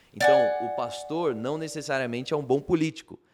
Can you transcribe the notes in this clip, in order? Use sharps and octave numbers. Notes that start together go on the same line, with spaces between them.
D5 F#5 G#5